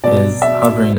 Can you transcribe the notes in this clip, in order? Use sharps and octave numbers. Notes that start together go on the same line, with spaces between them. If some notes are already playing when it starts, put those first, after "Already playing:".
B2 F#3 D5
E5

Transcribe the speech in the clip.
is hovering